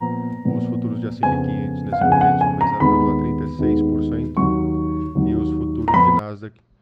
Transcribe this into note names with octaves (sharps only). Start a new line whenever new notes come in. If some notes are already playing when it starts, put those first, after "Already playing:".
Already playing: A#2 F3 B3 A#5
A#2 F3 B3
F2 C#3 F3 B3 G#5
F5
F2 C#3 F3 B3 F#5
G#5
F#5
G#5
A#5
D#2 D#3 G#3 B3 B5
D#2 D#3 G#3 B3
D#2 D#3 F#3 C#6
D#2 D#3 F#3
A#5
F2 F3 B3 B5